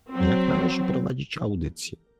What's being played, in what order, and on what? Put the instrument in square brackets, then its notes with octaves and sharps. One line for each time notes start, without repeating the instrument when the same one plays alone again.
[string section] F#3 C4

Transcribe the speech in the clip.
jak należy prowadzić audycję,